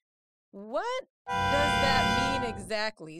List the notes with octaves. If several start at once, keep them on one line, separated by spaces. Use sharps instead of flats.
F1 A#1 F#2 B4 F5 G5